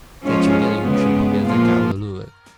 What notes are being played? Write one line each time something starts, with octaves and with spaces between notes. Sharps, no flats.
F3 G#3 C#4 F4
C#3 G#3 B3
A#2 F3 A#3 F4